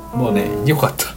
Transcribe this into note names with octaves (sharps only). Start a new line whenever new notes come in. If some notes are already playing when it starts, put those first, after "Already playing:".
Already playing: E4
A#3
G#3
G#2